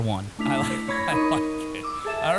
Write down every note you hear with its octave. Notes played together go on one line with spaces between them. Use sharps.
A3 D4 E4 B6 F7
C#5 B5 G#6 A#6
D#4 A#4 B5 C#6 D#7
D6 E6
G#4 A4 E5 E7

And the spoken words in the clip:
won. I like, I like it. All